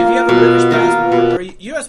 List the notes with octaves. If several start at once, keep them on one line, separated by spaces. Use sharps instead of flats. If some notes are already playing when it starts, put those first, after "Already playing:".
Already playing: A#3 F4 A#4
B2
A#3 F4 A#4
B2